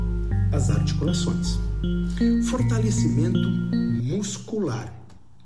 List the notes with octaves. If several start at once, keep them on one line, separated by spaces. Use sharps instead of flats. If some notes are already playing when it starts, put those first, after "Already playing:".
Already playing: G#1 F3
G2
D3
F3
G#1
F3
A#3
A#2
A#2
F3
A#3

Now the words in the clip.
as articulações. Fortalecimento muscular.